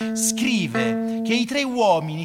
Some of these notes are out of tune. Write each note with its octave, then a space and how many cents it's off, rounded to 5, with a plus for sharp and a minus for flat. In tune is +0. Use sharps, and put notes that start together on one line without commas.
A3 +20
A3 +45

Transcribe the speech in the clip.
scrive che i tre uomini